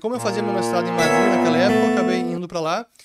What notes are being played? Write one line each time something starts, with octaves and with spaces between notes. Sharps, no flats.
A#2
B3 C#5 E5
A3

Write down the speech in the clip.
Como eu fazia meu mestrado em Madrid naquela época, eu acabei indo para lá.